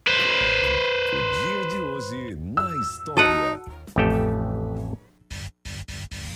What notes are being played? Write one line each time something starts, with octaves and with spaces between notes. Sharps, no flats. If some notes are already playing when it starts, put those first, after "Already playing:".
B4 C5
E6
D#4 F#4 A4 F#5 A5
A1 F2 A3 G4 A4 G5